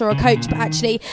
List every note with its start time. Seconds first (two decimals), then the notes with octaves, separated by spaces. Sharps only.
0.11 C#3
0.24 C#3
0.36 A#2
0.48 D#3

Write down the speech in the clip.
or a coach, but actually